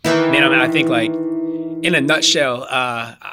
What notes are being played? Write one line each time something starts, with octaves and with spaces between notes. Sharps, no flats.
D#3 E3 E4